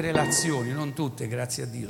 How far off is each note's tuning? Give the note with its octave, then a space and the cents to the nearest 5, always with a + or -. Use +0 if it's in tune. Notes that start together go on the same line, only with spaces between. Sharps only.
A#5 +5